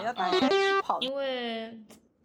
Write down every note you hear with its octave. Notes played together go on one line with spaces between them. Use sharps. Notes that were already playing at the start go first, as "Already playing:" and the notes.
F#4
C4
G4